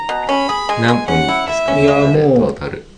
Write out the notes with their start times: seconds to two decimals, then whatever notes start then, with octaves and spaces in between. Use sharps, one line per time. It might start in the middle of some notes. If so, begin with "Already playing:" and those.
Already playing: A#5
0.09 B2
0.29 C#4 B5
0.49 G#4
0.69 G#3 G#5
0.88 G#3
1.08 C#4 F#5
1.28 E4
1.48 E4 E5
1.68 C#4
1.88 G#3